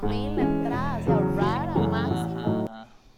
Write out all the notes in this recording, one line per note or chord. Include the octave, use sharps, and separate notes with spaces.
G#2
E3 G#3 C#4
E1
E2 C#3 F#3
F#1
F#2 C#3 E3 A3
A1
A2 F#3 A3 D#4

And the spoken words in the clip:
mil la entrada, así ahorrar al máximo.